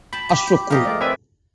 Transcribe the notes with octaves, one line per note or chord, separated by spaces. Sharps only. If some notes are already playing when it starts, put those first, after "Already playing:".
G5 A5 B5
G4
G4
F3 G4 A#4 D#5 F5
G#3 A3 D5
C4 B4 D5 E5 G#5